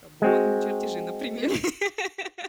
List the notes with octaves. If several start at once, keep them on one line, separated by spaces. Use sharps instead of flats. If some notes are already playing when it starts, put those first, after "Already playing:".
G#3 C4 F#4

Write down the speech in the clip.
работаешь, ну, чертежи, например.